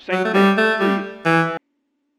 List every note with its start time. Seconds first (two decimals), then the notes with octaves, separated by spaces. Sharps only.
0.12 F#3
0.25 A3
0.34 G3
0.57 A3
0.80 G3
1.26 E3